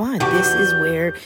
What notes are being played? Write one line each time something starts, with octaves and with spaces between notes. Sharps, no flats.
E2 F#4 G4 G6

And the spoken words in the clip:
on. This is where